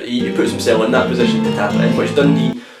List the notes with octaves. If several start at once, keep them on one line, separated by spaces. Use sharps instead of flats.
G3 A#3
G2
F3 A3
F2 A#3 D4
D3 A3 A4 C5
A2 A#4 D5
E3 A3 A4 C5
A2
E3 A3